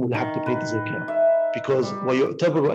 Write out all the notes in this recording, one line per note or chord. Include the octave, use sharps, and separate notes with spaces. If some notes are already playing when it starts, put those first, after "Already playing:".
D#3
B4
E5
G3